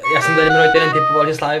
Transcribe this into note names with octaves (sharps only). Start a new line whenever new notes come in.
C#6
G4
F#5
F#4
D#5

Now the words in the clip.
já jsem tady minulý týden typoval, že Slávy